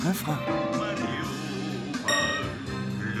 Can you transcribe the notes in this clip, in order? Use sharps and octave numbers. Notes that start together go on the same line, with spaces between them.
C5 D5
D#3 E3 C#4
F4 A4 C5 D#6
D4 E5 A#6